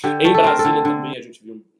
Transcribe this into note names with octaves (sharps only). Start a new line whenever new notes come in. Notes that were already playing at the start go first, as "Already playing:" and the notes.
D3 G4
A3
A4
C4 A#4
A4
D3
D3